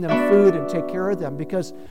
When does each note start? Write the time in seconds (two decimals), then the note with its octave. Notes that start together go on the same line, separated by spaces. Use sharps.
0.08 B3 D4 F#4 D5 E5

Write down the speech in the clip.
them food and take care of them because